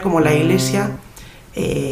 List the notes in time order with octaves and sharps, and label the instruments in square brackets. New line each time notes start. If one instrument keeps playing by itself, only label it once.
[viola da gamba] C3